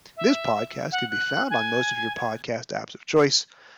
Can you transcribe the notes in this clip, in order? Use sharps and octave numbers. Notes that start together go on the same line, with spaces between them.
E5
F#5
F#6
G#5
G#6